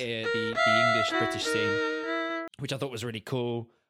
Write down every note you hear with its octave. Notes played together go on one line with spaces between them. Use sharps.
A#4
E5 F5
E4 F#4
D#4 A#4
E4